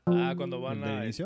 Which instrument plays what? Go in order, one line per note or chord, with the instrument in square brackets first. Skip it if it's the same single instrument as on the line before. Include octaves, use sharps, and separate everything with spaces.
[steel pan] F3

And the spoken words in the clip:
Ah, cuando van ¿El del a. inicio?